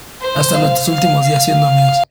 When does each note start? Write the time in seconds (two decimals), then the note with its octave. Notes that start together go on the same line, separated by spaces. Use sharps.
0.21 C5
0.55 F5
0.89 F5
1.23 F5